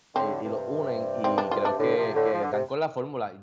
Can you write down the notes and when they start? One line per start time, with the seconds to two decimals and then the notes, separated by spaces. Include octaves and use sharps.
0.15 A2 D3 C4
0.43 G2 C3
1.24 G2 C3 C4
1.38 D4
1.51 G2 C3 F4
1.65 D4
1.78 A2 D3
1.96 C3 F3
2.09 F3
2.15 A2 D3
2.33 F3
2.42 D3
2.52 C3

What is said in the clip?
eh, y los unen y creo que, que dan con la fórmula.